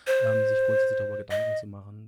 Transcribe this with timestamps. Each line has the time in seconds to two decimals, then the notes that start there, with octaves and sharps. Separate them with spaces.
0.07 C5
1.31 D#5